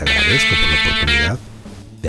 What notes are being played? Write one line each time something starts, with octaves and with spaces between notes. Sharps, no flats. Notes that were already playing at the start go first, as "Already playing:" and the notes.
A3
G#3
A3
A#3